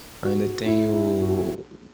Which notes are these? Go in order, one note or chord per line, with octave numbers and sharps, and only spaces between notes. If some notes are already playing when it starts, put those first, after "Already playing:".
F#4
E4
E4
F#4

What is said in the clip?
ainda tem o